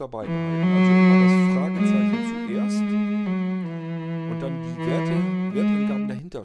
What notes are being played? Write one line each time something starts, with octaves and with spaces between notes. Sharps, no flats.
E3
F#3
G#3
A#3
G#3
F#3
E3
E3
F#3
G#3